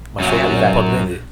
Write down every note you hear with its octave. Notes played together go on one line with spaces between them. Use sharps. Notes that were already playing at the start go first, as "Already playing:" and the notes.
F#2 F#3